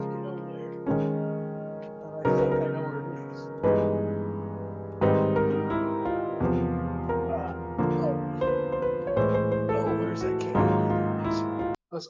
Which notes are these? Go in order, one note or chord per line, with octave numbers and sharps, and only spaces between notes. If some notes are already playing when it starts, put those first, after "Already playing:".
Already playing: C#3 F3 G#3 A#4
D#3 G#3 C#4
C#3 F#3 B3 D#4 A#4
B4
A#4
G2 E3 G#3 B3 D#4 B4
G#2 D#3 G3 C4 D#4 B4
A#4
E4
F4
E2 C3 F3
A#4
D3 F3 A#3
C5
B4
C5
B4
C#5
A2 E3 G#3 C5
C5
C5
A4
E4
F#4
G#2 D#3 F#3 A#3 D#4 F4
F4
E4
F4